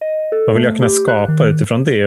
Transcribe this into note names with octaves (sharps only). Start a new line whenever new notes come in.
D#5
A4
A3
G4
F#6
D#3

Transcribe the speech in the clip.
Vad vill jag kunna skapa utifrån det?